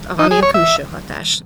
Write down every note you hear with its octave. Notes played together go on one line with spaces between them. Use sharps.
D#4
G#4
C#5
E5